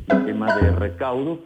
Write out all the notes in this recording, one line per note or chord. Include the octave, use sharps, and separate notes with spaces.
G3 C4 G#4 B4 E5
D#5 E5 A#5 B5 F6 F#6
F2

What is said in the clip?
sistema de recaudo,